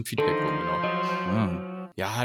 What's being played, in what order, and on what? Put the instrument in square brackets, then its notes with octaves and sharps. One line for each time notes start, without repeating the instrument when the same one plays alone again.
[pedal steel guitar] D3 D#3 D#4 [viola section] F3 [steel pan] A4 [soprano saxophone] C5
[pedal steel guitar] F#3 [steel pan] D#5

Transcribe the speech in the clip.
ein Feedbackbogen, genau. Ah. Ja,